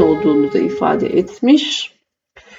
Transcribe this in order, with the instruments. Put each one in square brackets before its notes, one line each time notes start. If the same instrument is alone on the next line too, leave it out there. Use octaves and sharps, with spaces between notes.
[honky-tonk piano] G#4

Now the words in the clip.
olduğunu da ifade etmiş.